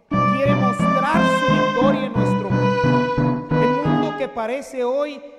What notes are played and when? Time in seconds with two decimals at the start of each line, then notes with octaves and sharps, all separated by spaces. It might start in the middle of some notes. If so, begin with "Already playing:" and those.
0.11 B2 G3 D4 D5
0.45 B2 G3 D4 D5
0.79 F3 G#3 C4 D5
1.14 F3 G#3 C4 C5
1.48 D#3 G#3 D4
1.81 D#3 G#3 D4
2.15 B2 G3 D4 B4
2.50 B2 G3 D4 B4
2.83 C3 D#3 B3 D4
3.17 C3 D#3 B3 D4
3.51 D#3 B3 D4 B4
3.85 D#3 B3 D4 G#4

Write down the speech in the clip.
quiere mostrar su victoria en nuestro mundo. El mundo que parece hoy